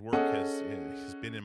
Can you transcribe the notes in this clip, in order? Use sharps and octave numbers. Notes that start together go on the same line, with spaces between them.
C#4 G#4 A4 D#5 F#5